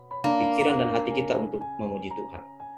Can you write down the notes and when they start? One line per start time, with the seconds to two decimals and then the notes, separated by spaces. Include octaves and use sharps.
0.24 A#3 D4